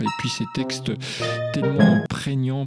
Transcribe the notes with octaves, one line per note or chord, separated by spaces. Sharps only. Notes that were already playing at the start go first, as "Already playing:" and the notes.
A#5 E6
C3
A#2 D#5 A6
G3 A#4
A2 E3 F3 G#3 G#6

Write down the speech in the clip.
et puis ces textes tellement prégnants,